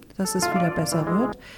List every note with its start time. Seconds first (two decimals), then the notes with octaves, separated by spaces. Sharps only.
0.25 A4
0.42 F4
0.56 D5
0.92 E3
1.07 G#3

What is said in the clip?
dass es wieder besser wird.